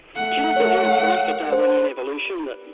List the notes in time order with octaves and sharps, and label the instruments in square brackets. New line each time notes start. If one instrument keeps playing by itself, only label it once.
[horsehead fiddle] A3 F#5
[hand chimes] A#4 C#5
C5